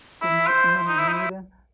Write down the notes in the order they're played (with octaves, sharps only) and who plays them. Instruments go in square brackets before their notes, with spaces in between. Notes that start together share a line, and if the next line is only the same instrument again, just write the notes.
[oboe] E4
C5
D#4
E4
D#4
E4